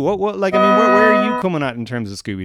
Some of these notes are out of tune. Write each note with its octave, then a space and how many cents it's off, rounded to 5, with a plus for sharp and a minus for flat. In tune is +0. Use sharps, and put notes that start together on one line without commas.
B3 +0 D#5 +25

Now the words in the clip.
What, what, like, I mean, where, where are you coming at in terms of Scooby